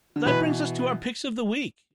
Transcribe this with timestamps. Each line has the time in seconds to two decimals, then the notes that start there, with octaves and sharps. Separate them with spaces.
0.16 D3
0.25 B2 E3 B4